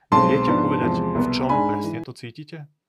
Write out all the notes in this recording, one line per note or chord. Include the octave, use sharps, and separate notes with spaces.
B1 B2 G#3 C4 A5 C6
G#2 F3 B3 D4
E2 C3 F3 G#3
C2 B2 B3
G#2 G#3 D4 G#5 B5
E3